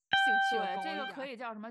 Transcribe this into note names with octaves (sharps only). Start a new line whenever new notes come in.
G5